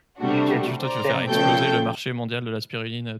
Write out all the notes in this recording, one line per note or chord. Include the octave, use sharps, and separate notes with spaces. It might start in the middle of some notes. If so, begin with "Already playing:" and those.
C3 G3 A3 D4 F#4
C5 D5 A#5
C#3 F3 A3 A4 G5 G6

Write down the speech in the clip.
Il y a des toi, tu veux faire exploser le marché mondial de la spiruline